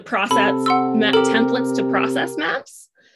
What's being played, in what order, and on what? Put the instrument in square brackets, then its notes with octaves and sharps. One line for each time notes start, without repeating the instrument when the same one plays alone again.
[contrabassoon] C3 [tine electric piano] A4 [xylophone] B5
[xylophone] F#5 C6 E6
[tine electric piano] G4 A#4 [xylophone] A4